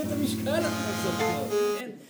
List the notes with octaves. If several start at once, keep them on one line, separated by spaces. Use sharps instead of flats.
F#2 A2
F3 G#3 F4
A4 F5 F#5
G#3 G#4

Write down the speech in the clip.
את המשקל עכשיו סוף סוף, כן?